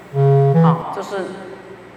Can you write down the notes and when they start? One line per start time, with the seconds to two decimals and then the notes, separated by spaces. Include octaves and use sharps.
0.14 C#3
0.54 E3